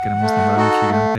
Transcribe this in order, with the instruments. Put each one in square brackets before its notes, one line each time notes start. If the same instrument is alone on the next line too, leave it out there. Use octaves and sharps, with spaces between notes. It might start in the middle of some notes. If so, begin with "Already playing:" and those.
Already playing: [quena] F#5
[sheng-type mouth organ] A3
D#4 F#4 A4
A3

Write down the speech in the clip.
queremos nombrar un gigante